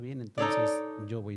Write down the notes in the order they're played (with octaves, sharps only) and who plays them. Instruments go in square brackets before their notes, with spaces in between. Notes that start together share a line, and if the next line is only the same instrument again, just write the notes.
[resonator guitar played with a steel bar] D#4 A4 C#5 D5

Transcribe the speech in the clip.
bien, entonces yo voy